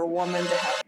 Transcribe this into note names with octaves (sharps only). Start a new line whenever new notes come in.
C5 C#5 D#5 A5 E6 F#6